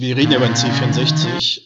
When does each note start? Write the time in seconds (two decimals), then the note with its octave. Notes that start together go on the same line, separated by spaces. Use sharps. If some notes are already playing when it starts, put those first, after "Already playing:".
0.23 A#2
0.35 C3
0.48 A#2
0.66 C#3
0.83 C#3
0.93 D#3
1.21 F3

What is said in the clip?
wir reden ja über den C64,